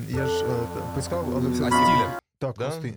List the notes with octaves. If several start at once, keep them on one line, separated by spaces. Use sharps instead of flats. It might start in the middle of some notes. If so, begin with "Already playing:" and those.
F2 D4 A4
B2
C#4 D#4 F4 B5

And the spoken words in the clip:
Я ж питав, але все-таки. стилях, Так, да?